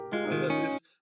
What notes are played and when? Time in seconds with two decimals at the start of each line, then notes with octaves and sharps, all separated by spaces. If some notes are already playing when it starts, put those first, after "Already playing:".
Already playing: G4 A#4
0.12 G#3 F4
0.25 D#4
0.31 D#3 F4
0.50 C#4 D#4